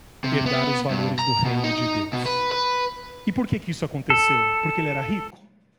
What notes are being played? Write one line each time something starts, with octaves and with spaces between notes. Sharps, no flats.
C3
B3
G2
A#5
B2
D#4
B2
B4
B4
A4